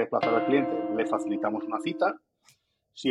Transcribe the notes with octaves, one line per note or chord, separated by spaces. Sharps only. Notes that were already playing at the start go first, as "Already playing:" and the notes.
D#4 E4 C5 F5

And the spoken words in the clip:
desplazar al cliente, le facilitamos una cita. Si